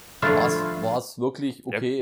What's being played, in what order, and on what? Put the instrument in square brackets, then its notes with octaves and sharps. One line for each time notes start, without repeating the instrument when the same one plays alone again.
[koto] F3 A3 D4 E4 F4